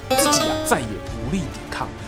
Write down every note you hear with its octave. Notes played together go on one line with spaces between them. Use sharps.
C4
C#5
D4
E5
D#4